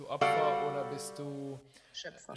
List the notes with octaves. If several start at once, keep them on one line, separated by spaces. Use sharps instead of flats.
G3 F#4 A4 D5 F5 F#5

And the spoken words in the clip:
du Opfer oder bist du Schöpfer.